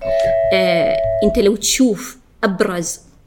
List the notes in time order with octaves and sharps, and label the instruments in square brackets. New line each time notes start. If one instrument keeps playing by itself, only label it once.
[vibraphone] C#5 E5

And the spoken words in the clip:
okay. آه، أنت لو تشوف أبرز